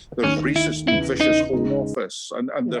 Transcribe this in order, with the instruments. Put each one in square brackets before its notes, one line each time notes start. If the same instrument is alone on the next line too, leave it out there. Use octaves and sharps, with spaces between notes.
[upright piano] D#2 D#3 A3 D#4 [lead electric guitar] C#4
[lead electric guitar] E4
[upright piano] E2 C#3 E3 [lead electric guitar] E4
[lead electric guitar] D#4
[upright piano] C#3 G#3 D#4